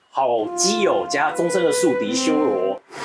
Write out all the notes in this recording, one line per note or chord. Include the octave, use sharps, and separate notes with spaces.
F4
B4
C4